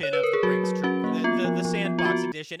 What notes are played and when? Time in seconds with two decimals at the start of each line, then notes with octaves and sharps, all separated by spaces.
0.03 C#5
0.13 B4
0.23 A#4
0.33 G#4
0.43 F#3 F#4
0.64 F#3
0.84 C#4 F#4
1.04 A#3
1.24 B3 F4
1.45 F3
1.65 F3
1.85 B3
1.99 F4
2.05 B3 F#4